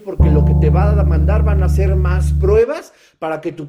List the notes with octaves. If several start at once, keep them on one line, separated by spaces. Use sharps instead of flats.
D2 D3 F3